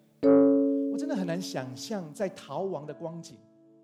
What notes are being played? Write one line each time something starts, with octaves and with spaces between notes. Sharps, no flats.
C#4 A4 C#5